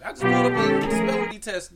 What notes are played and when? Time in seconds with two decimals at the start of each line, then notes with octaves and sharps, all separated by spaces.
0.22 B2 F#3 B3 F4 G4
0.55 D#3 G#3 C#4 G4 A4
0.88 F3 A3 C#4 G#4 A#4